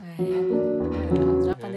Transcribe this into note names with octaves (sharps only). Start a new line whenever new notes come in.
F#3
A#3 D4
E2
C#3 F#3